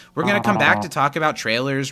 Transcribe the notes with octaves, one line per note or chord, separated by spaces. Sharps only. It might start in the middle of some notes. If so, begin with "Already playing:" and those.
B2
A#2
A#2
A2
G#2